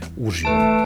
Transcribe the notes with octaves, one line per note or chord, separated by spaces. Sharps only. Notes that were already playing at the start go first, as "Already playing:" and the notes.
A3 B4 A5 D7